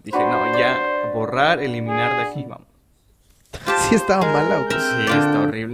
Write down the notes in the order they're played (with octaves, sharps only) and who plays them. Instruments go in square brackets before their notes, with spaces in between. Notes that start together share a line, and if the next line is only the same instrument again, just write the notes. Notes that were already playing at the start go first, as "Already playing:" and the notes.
[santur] D4 F#4 B4 [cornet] C5
[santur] D5
[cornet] G#4
[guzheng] F4 G4 A5 [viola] C5
[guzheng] G#3 [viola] A#4
[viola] C4 G5 [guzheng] A#4 E5 A#5
[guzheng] D3 F4 D5